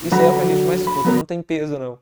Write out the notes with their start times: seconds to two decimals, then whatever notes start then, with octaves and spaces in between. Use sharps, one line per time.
0.12 D3 F#3 F#5 A#5 B5
0.87 B5
1.05 F#3 B3 A#4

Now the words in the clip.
Isso aí é o que a gente mais escuta, não tem peso não.